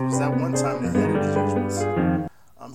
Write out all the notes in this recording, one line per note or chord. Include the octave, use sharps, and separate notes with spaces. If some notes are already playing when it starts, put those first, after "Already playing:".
Already playing: C3
D4 G4 B4
B3
D4 G#4 C5
B2
F2
G2 G#3 B3
D#3
G2 D3 G3
G#3 D4 G4 B4
B3
F4 G#4
F2 D#3 F3